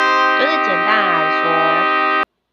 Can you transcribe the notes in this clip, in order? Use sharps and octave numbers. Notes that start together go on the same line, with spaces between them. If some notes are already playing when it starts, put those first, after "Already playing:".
Already playing: C4 D#4 G4 C5
D5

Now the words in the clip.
就是简单来说，